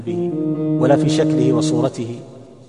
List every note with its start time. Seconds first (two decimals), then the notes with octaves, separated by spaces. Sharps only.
0.07 F3
0.31 D#3
0.54 D#3
0.78 D#3